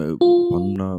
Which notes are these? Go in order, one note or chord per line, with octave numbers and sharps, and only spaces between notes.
F4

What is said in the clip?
भन्न